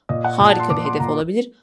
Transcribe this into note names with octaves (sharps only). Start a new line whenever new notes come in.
A#2 D#5
F#5
A#2
A5
C6
A#2 D6
C6
A#2 A#5